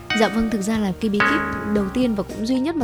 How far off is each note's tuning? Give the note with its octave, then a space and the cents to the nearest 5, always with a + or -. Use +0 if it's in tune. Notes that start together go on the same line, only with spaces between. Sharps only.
D#4 +0 F#5 +0
G#3 +0 C#4 -15 A4 +35